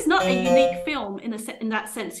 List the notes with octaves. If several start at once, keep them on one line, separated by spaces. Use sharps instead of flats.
F#3
F3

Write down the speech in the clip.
is not a unique film in the se- in that sense.